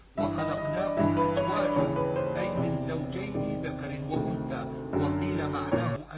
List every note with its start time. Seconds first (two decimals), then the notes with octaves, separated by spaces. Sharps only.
0.18 G2 E3 E5
0.38 D#5
0.57 D#5
0.77 D5
0.97 G2 E3 E5
1.17 B4
1.37 C#5
1.57 D5
1.76 D#2 C#3 E3 C#5
1.96 B4
2.16 C5
2.35 D5
2.55 E2 C3 E3 D5
3.34 E2 C3 D#3 D5
4.14 D2 C3 D#3
4.93 F#2 D3
5.72 A#2 C#5